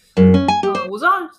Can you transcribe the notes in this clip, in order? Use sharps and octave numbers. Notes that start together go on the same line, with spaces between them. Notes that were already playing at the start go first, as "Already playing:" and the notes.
F#2
C#4
G#5
G4
C5